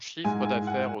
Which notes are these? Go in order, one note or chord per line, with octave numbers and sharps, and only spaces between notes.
G#2 G#3 G#5
G#5
F#5